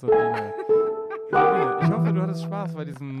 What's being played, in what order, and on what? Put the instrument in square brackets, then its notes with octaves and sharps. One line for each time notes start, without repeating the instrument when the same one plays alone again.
[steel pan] A4 G#5
A4
[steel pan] G4 A#4 F#5 [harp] D6 D#6 F#6
[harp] E3